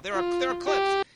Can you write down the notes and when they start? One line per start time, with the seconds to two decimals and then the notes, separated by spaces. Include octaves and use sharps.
0.13 F4
0.67 G4